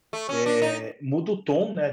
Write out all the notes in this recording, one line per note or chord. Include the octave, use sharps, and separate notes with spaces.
A3
C#4
D4
D#4